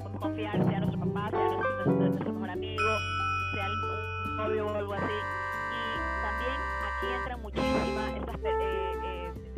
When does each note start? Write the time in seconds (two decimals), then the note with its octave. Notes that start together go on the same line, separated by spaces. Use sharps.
0.24 D#4
0.54 B2 D#3 F3 F#3
1.33 F4 G4 A4 F#5 A5 C#6
1.61 C5 D6 G6
1.86 C#3 E3 F#3 C#4 B4
2.28 A3
2.78 E6 F#6 D#7
4.96 C5 D5 A#5 B5
7.53 D2 C4 C5 G#5 E6
8.42 A4